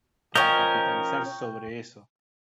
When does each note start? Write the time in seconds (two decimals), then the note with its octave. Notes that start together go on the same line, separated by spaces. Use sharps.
0.35 F3 C#4 A#4 D#5 G5 C#6 G6